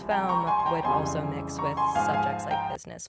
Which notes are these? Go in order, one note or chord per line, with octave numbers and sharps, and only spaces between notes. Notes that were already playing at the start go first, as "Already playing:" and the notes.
Already playing: C2 C3 F3 G#3
G5 A#5
A#5 C#6
G#5 C6
C6
G5 A#5
F2 C#3 E3 G3 G#5 C6
A#5 C#6
G#5 C6
G#2 F3 G#3 F5 G#5
F5 G#5
G5 A#5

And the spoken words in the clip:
film, would also mix with subjects like business,